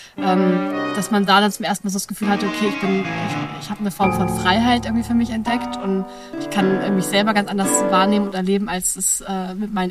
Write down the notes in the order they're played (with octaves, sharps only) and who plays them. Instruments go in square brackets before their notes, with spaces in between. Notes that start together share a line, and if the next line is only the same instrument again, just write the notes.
[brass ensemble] G3 [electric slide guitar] D4 C#5
[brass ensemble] C2 F#4 D#5
[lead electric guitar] A#3 D#4
D#5 C6
C#4
E2 F5
A2 E3
A#2 D3
[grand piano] D2 A2 F3 G#5 D#6 D7
[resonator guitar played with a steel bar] G3 B3 F#5 A#5
D3 E4
D3 E3 F#3 B3 C#4 D#4
G3 B3 C#4 D4 E4 A4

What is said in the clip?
ähm, dass man da dann zum ersten Mal so das Gefühl hatte, okay, ich bin, ich, ich habe eine Form von Freiheit irgendwie für mich entdeckt und ich kann äh, mich selber ganz anders wahrnehmen und erleben, als es äh, mit meinen